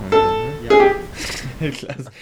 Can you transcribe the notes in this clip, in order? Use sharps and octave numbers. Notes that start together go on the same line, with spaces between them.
A4
G#4
G4